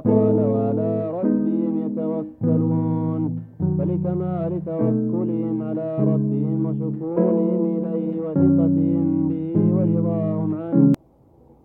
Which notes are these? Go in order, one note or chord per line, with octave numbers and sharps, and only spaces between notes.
A2 G#3 B3 E4 A4
G#3 B3 D#4
A2 E3 B3
F#2 D#3 F#3
B2 A3 D#4
C#3 G#3 D#4
F#3 A3 E4 B4
F#2 D#3 F#3 C#4
A2 E3 G#3 D#4
C#3 E3 G#3 C#4